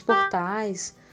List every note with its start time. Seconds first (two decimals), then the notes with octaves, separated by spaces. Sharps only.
0.10 G4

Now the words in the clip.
portais,